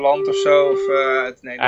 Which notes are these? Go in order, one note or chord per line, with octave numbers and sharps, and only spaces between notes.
G4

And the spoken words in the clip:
land of zo, of eh, uit Nederland.